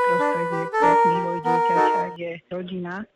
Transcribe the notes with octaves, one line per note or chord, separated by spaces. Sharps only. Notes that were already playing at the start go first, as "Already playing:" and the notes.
Already playing: B4
D4
G4
A4
D4 A#4
G4
B3 A#4
D#4 F#4 A4